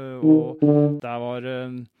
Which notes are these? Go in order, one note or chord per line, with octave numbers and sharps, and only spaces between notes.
D#3
D3